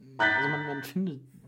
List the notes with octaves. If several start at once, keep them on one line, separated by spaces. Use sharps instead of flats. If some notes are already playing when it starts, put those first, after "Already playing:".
A#5 F#6 G6 A6 B6